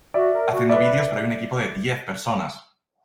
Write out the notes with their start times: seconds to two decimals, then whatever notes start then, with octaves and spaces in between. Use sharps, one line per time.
0.14 F#4 D5 E5
0.33 A#4
0.51 F#4
0.69 B4 D5 E5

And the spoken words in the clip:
haciendo vídeos, pero hay un equipo de 10 personas.